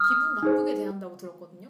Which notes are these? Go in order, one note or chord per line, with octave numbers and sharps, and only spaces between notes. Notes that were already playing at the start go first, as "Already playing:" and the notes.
Already playing: D#6 F6
D#4 G#4 C5